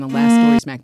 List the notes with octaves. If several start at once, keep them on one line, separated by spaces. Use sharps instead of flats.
A#3